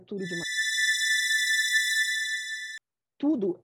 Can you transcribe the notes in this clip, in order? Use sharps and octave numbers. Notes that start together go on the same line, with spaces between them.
A6 B6